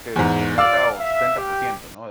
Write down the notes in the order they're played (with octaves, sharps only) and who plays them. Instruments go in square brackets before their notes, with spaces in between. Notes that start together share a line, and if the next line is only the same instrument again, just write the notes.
[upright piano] E2 G#2
[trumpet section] F4 D5 [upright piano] F5 E6
[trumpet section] E5
G4